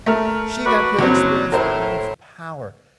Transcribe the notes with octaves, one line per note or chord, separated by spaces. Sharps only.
A3 A#4 F6
F#4 B4 D5
F#1 F#3 C4
A2 A#4 C5